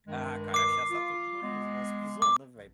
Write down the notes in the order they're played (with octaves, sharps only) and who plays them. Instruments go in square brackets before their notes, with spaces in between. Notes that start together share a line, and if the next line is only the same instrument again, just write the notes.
[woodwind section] G2 D#3 G#3
[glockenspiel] D6 C7
[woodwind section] F4
G#3 B3
[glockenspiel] D6